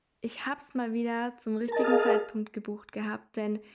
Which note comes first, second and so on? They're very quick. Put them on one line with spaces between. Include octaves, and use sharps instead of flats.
A#4 A5 D#5 G#4 F5